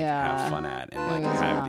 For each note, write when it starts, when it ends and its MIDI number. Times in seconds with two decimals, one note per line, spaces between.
0.24 0.78 66
0.96 1.17 65
0.96 1.17 71
0.96 1.17 81
1.23 1.59 55
1.23 1.59 56
1.23 1.59 59
1.23 1.59 60
1.23 1.59 63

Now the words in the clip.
Yeah. have fun at and like have